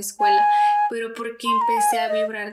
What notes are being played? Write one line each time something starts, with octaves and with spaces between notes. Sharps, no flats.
G#5
C6
A#5
G#5
F5
D#5